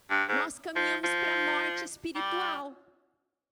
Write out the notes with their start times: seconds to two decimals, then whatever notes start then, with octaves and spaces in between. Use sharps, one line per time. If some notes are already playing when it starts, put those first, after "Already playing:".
0.10 G2
0.28 G#2
0.76 F3
1.03 F3
2.15 G3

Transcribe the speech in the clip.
nós caminhamos para a morte espiritual.